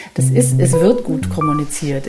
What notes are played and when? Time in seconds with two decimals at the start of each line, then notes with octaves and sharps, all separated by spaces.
0.18 C3
0.52 C3
0.73 B4
1.08 C4
1.22 F#2
1.41 D6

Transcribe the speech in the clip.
Das ist, es wird gut kommuniziert.